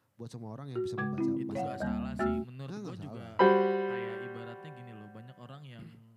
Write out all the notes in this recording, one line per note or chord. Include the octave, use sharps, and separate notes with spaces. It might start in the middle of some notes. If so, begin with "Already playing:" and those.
F#4
C#3 G#3 D6 G#6
C4 E4
C#5 F5 F#5
D2 G3 A#3
D#2 A3 B3 F#4 E6 F6
G3 F#4 C5 B5